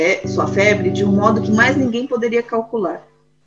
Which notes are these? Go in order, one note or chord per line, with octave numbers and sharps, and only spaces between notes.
G2 B2 G3 D4 F#4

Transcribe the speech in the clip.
sua febre de um modo que mais ninguém poderia calcular.